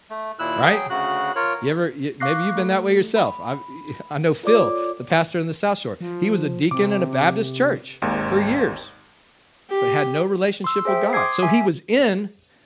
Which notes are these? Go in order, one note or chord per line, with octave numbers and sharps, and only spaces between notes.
A3
D#2 A#2 E4 E6 F#6
F#3 G#4 G5
D2 C#3 F#4 F#6
F4 A#4 C#5
F5 C#6 D6 F#6 A#6 C7
A3 A4
B5
F4 A4 C#5 D5 D6
F3
C3 D6
G#1 D#2 G#2
G4
C6 E6
G#4 C5 E5 G5
C6 D6 D#6 G#6 C7
E5 G#5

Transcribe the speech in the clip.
right? You ever, you, maybe you've been that way yourself. I, I know Phil, the pastor in the South Shore. He was a deacon in a Baptist church for years, but had no relationship with God. So he was in,